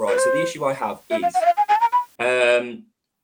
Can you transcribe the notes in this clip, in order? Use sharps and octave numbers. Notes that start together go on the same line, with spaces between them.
B4
C5
E5
F5
F#5
E5
F5
G#5
G#5
A5
A#5
B5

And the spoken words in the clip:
right? So the issue I have is, um,